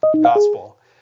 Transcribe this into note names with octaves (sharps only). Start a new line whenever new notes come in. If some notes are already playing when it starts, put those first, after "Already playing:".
D#5
D#4
F5
G#4